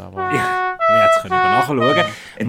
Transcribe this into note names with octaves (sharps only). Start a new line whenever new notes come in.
F#4
E5
F#4
D#5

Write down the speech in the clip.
Aber... Ja. Wir hätten es nachschauen können.